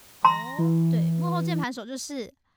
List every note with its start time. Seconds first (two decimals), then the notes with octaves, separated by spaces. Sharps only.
0.25 A#5 C6 A#6
0.58 E3